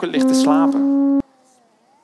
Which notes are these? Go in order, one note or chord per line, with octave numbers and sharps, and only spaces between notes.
C4
C#4
C#4